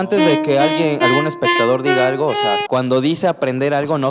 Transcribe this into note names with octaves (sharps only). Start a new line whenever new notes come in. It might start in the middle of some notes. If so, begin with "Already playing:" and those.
D#4
D#4
F4
F4
F#4
G#4